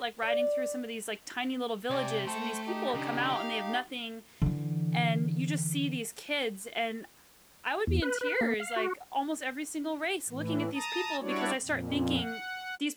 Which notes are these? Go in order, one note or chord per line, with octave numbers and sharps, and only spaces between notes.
D5
C3 D5 G#5
A3 C5 G5 A5 C#6
D#4 G4
C#3 D4
F5
D3 E3
E2
B4
B4
A#3
F5
F#4
A2 E3
A5 A#5 D#6
G3 D4 E4 F#4 C#5 D5
F2 A#2
F#5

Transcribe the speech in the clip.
like riding through some of these like tiny little villages and these people come out and they have nothing and you just see these kids and I would be in tears like almost every single race looking at these people because I start thinking these